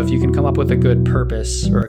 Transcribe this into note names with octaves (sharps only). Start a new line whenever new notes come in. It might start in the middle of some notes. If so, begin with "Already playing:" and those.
Already playing: E2 B2 F#3 E4
E2 F#4
B2 F#3
B1
A2 E3 G3